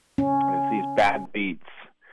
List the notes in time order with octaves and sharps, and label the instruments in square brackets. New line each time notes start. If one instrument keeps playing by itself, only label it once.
[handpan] C#4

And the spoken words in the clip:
is these bad beats,